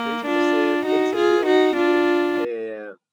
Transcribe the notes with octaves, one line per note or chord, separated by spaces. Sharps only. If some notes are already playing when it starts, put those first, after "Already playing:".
Already playing: A#3
D4 F4
D#4 F#4
F4 G#4
D#4 F#4
D4 F4